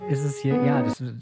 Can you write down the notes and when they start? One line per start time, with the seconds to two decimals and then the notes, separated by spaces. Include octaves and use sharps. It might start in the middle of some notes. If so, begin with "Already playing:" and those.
Already playing: G#4
0.50 B3
0.63 C#4
0.74 D#4